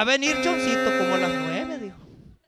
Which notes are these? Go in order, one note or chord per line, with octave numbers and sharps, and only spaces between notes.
C#3 C4